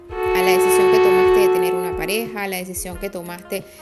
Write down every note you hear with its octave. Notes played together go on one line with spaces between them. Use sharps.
F#4 A4